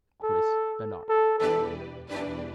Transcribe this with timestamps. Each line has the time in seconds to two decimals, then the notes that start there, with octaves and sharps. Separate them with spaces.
0.23 A4
1.09 A4
1.38 A4